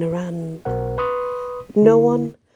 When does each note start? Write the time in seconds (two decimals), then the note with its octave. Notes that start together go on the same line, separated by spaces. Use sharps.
0.65 B1 B2 A#4 C5 F#5
0.98 B4 C6 C#6 D#6
1.82 D3 E4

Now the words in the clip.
her hand. No one